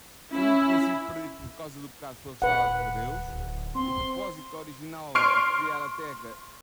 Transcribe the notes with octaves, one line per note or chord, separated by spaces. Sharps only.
C#4 E4
D#1 B4 F#5
D1
C4 C6
C6 C#6 F6 C7 D7